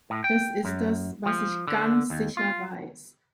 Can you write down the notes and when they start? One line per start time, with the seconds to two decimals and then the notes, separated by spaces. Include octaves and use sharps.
0.10 A2
0.24 G5
0.65 F#2
1.26 F3
1.67 D3
2.10 D#2
2.37 F4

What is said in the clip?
das ist das, was ich ganz sicher weiß.